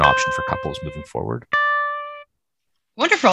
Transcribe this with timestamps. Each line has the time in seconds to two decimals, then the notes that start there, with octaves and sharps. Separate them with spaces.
0.04 C5
1.53 D5